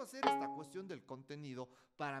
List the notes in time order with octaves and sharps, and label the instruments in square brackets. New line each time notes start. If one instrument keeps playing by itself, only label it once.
[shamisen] C#3 C#4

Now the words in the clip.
a hacer esta cuestión del contenido para